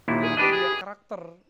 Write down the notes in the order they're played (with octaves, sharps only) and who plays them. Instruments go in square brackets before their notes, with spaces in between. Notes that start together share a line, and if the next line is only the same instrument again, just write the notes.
[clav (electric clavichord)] D#2 A#2 E4
[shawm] G#4
[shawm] D4 [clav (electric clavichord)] G4 B4 D#5
[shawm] G#4